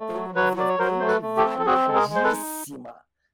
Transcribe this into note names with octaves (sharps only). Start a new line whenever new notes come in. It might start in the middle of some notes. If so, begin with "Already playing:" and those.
Already playing: A3
F#3
F#3 B4 C#5
F#3 D5
C#5
F#3 A#4 C5
A3 C5
A4 B4
A3
G4 A4
C4
A4
C4 F#4 G#4
G#3 A4
G#4 A#4
G#3
C5
A4 B4
D#4